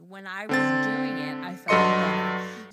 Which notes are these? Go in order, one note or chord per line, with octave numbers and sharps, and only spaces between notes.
D3 C4 A6
G2 F#3 A4 D#5 C6 C#7